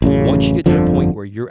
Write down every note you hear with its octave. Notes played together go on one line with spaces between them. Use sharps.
A1 F#2 C#3
G1 F2 D3 F3